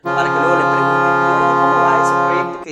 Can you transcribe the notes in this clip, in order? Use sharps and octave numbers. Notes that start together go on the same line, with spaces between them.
C#3 F3 F4